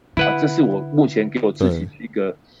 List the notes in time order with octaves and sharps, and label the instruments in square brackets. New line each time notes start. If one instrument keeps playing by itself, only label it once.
[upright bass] D3 [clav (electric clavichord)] E4 B4 F#5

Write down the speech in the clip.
啊，这是我目前给我自己的一个